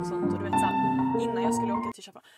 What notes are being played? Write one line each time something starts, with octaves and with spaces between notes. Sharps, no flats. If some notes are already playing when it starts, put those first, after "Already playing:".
Already playing: F3
G2
C2 A5
C3
A#5
A#3
A#2 A#5
A3 C6